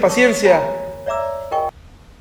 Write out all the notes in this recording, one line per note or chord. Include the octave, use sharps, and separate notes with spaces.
C#5 A5 C#6 D#6
A#4 C5 C#5 G#5 A#5 B5
C#5 D5 E5 A#5 D6 E6
F4 A#4 D#5 G5 G#5 C#6